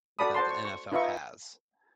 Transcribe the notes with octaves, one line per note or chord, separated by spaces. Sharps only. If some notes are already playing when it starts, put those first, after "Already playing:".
F#4 A4 D5 A5 B5 D#6
C5 F#5 A5 C6
C#6
C#6
D#4 F4 B4 D#5 E5 C#6